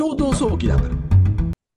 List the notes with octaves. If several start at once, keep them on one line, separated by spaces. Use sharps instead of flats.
B3
E3
E2
C#2
B3
D#3
F#2
G#2
E3